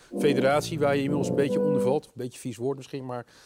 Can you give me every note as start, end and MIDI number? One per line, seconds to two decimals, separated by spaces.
0.13 0.45 55
0.13 0.45 58
0.13 0.45 59
0.13 0.45 61
0.13 0.45 62
0.13 0.45 65
0.51 0.98 34
1.04 1.41 35
1.04 1.41 43
1.04 1.41 53
1.48 1.90 55
1.48 1.90 59
1.48 1.90 71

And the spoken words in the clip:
federatie waar je inmiddels een beetje onder valt. Een beetje vies woord misschien, maar